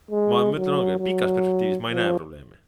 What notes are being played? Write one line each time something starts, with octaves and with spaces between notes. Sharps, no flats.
G#3
F#3
F#3
F3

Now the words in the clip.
ma mõtlen, ongi pikas perspektiivis ma ei näe probleemi,